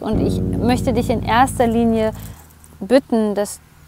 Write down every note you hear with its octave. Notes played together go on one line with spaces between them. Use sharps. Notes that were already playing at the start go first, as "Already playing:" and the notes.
A1 F#2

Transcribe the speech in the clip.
Und ich möchte dich in erster Linie bitten, dass